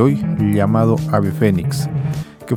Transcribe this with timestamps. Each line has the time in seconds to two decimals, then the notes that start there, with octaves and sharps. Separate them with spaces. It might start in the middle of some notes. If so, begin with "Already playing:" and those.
0.09 G#3
0.23 E3
0.39 D#3
1.64 C#3
1.79 D#3
1.95 C#3
2.05 D#3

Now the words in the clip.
hoy, llamado Ave Fénix, que